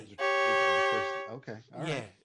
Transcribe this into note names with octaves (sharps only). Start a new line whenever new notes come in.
G4 C#5